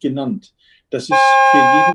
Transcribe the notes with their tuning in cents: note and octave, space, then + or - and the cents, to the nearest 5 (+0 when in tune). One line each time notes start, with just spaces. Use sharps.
C5 +40 G#5 -45